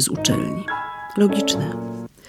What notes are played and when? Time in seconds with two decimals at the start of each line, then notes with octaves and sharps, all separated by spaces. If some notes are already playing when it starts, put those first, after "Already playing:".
0.14 G#1 D#4
0.32 C#6
0.68 G#5 B5 E6 F6 G#6
1.28 A3 C#4 A4 D5
1.52 A#2 F#3